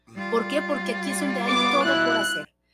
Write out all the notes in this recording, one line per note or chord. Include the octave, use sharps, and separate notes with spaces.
G3 F4
B3 D6
B2 E4 F#6